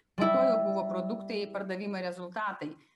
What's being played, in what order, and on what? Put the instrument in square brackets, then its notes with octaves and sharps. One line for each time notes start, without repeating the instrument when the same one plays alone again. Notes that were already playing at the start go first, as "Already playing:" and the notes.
[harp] G3 E4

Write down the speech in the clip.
po to jau buvo produktai, pardavimai, rezultatai.